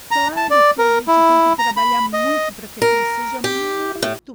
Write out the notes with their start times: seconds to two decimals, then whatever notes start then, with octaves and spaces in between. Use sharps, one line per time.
0.11 A#5
0.37 A5
0.50 D5
0.78 A#4
1.08 E4
1.59 A#5
1.77 B5
2.13 D#5
2.82 A#4
3.44 G4
4.02 A2